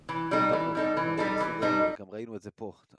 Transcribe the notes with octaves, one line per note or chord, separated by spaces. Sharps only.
E3
G3 D#4 A4
E3
G3 D#4 A4
E3
G3 D#4 A4
E3
G3 D#4 A4